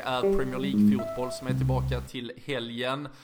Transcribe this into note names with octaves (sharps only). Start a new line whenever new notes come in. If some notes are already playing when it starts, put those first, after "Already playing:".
G3
G#2
E5
C2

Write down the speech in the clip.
är Premier League-fotboll som är tillbaka till helgen.